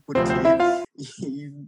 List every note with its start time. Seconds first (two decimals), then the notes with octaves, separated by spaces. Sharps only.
0.15 D2 C3 F3 C4 C5
0.30 C4 C5
0.45 E4 E5
0.60 F4 F5